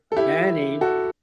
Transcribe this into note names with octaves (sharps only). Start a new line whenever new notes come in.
A4
E4 G4
F#4 A4